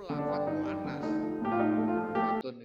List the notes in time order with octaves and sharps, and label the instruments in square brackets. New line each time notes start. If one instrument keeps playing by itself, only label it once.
[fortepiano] D3
D4
G2
G2 D#4
G3
D3
A3 D#4
F3
A2 G4
F4
A2 D#4
A3
F4
F3
A3 G4